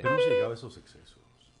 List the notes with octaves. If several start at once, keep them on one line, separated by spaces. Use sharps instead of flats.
C5
B4
B4